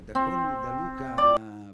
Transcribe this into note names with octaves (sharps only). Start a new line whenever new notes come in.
C4
D5